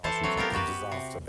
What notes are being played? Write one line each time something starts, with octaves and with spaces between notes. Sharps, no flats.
E3 E4 A4 C5 A5
F#3 C4
B3 F4 G4 A#4
F#4 G4 B4
C3